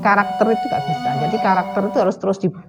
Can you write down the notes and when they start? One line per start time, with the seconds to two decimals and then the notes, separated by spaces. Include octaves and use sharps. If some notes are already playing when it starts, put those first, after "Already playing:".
Already playing: G3
0.18 F#5
0.75 C#3
0.94 B3
1.14 A3
1.33 G3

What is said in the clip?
karakter itu nggak bisa. Jadi karakter itu harus terus di,